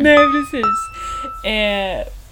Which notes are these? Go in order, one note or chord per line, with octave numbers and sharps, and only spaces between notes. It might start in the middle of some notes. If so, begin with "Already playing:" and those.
D#6
E6